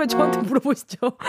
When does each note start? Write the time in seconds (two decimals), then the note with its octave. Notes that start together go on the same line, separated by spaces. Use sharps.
0.05 A#3
0.09 F#4
0.13 F3